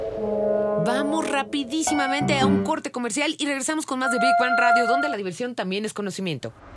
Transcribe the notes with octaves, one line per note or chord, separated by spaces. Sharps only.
G#3
F#5
C2
G2
F5 F6